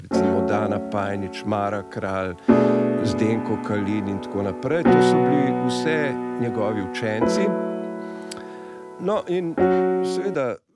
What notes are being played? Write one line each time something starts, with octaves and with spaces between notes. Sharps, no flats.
F#3 A3 C#4 F#4
B2 A3 D4 G#4
B2 F#3 B3 F#4
F#3 A3 E4 B4
F#3 C#4 F#4